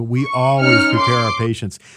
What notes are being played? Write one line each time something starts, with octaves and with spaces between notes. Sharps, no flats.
C#6
C#4 D#4 F6 C#7
C6 D6 C7